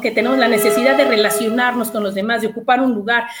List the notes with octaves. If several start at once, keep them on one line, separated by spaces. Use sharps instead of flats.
G#4 E5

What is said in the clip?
Que tenemos la necesidad de relacionarnos con los demás, de ocupar un lugar,